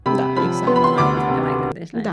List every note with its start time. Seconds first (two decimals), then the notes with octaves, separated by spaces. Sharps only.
0.06 C3 B5
0.36 F3 B5
0.67 B3 C6
0.76 B5
0.84 C6
0.98 D2 D6
1.29 C3